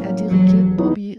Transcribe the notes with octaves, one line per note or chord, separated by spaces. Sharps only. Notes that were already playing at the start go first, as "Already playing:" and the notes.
Already playing: A2 F#3 A#3 C#4
F1 E2 B2 F#3
E3 G#3 B3 D#4